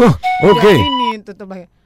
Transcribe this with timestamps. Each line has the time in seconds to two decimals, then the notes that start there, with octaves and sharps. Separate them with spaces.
0.23 F#5
0.47 B5